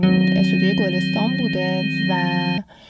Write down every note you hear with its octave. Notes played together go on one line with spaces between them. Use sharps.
D#3 F#3 C4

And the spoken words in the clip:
استودیوی گلستان بوده و